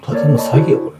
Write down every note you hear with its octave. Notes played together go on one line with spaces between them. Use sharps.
A#3 A4 C#5 D5
D#5 A5 B5 C#6
D4 E4 F#4 G#4 C5